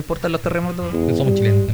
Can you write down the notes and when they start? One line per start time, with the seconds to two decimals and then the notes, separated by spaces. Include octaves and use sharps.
0.93 E2
1.24 G3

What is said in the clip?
importan los terremotos. Somos chilenos, no